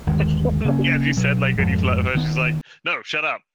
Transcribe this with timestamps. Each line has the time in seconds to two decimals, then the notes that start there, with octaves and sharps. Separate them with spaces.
0.07 G1 D#2 D#3 G#3
0.65 C#3 A#3 C4 C#4
1.17 B2 F#3
1.58 F2 G#2 F3
2.15 D#3 B3